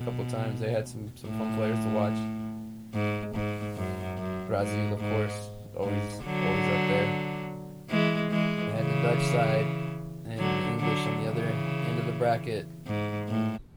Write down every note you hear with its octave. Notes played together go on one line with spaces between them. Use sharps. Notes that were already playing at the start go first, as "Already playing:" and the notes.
Already playing: B2
A2
G#2
G#2
F#2
F#2
G#2
G#2
G#2
D3 F#3
E3 G#3
E3 G#3
C#3 E3
D3 F#3
D3 F#3
C#3 E3
G#2
A2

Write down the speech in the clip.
couple times. They had some some fun players to watch. Brazil, of course, always always up there. They had the Dutch side and the English on the other end of the bracket.